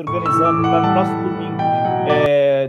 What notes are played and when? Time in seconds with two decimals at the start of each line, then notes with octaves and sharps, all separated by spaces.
0.07 A2 C#6
0.26 E6
0.33 E3
0.45 D6
0.57 A2
0.64 F#5
0.83 G3 A5
1.09 A2
1.34 E3
1.59 B2 G5
1.85 F#3 F#5
2.10 B2 D5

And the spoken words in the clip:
organizando para no próximo domingo é,